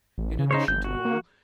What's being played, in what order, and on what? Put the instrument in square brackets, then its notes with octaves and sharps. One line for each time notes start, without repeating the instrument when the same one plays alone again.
[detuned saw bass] A1
C#3
[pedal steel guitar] D#4 C5 C#5
[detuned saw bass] G1 [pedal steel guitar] G6
[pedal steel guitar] F#4
[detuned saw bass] A#3